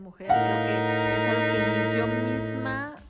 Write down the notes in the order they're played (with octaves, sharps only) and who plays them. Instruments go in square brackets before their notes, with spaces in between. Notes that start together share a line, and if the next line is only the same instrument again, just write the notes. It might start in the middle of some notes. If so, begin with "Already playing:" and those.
[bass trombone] A2 [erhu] D#4 [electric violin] A#4 B6 [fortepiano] F5 F#5